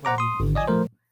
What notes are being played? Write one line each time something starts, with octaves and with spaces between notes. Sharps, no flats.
C5 F#5 A#5 D6
C6 D#6
G#1 D3
D5 D#5 G#5
F3 A3 A#4 C5